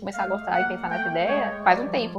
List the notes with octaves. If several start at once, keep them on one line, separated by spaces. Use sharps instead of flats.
A3 F5
G#3
A3
A#3 F#5
A3 G5
A#3
A3
G#3 C#5
G3 D5
F3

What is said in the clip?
começar a gostar e pensar nessa ideia, faz um tempo